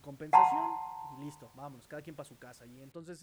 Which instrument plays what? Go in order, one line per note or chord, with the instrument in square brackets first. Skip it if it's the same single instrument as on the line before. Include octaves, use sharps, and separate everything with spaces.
[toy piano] F#5 A5 A#5 C6